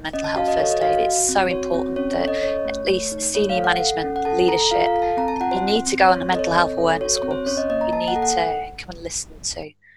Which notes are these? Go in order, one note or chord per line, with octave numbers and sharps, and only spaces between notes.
C#4 D#5
A5
F#4 F5
D#5
A4 C#5
D#5
F#4 F5
F#4
C4
F#4 C#5
C4
C#4 C#5
C#5
A4
D#5
C#4 C#5
A3
A3
D#4
A3 C#5
F5
A4
F#5
A4
C#4
F#5
A4 A5
A4 A#5
A#5
F4 F5
F5
A4
A5
C4 A#5
A5
F4 F#5
C5
C4
C4
C5
C4 C#5
A4 D#5
C#5
C4
A4
F#4 C#5
C#5
C4
C5
C#4 C#5
D#5
A#3 D#5
A#5
A#3 A5
F#5
A4
F#5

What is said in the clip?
mental health first aid. It's so important that at least senior management leadership, you need to go on a mental health awareness course. You need to come and listen to